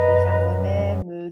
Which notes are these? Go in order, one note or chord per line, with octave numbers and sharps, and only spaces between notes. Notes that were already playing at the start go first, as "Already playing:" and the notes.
Already playing: F#2 B4 D#5 A#5